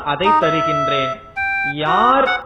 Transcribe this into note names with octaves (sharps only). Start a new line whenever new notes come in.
D#4
E5
G5
F#4
F#5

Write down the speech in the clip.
அதை தருகின்றேன். யார்